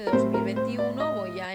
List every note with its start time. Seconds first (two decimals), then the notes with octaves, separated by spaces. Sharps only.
0.07 A#4
0.12 A2 G3 C4 C5
0.34 A#4
0.56 C5
0.79 D5
1.00 D#5